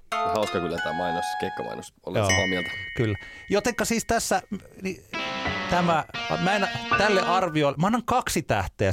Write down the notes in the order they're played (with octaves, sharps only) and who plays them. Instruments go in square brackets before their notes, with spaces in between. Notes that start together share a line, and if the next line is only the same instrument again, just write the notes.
[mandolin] A3 F5 D#6
F4 D#6
[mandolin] F#5 [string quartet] G#5
[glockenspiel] A#6 C7 C#7 F#7
[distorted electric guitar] C4 E4
[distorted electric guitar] G2 F#3 [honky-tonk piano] B6
[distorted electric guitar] A#3
[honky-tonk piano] D6 F#6 E7